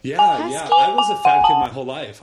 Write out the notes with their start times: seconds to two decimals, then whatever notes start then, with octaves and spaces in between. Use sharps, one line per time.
0.19 G#5
0.72 G#5
0.98 G#5
1.25 F#5
1.44 A5